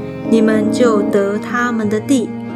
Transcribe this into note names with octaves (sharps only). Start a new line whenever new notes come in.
A3 C#4 D#4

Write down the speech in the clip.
你们就得他们的地。